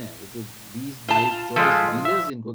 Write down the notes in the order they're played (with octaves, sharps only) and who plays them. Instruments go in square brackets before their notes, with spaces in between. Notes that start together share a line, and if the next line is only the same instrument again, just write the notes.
[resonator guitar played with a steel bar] F4 A5
[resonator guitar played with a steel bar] F3 [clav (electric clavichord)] G#3 F4 A4
[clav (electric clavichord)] E5